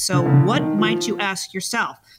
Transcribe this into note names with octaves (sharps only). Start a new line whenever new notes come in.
D3
C#3
D3
D#3
F3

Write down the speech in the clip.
So, what might you ask yourself?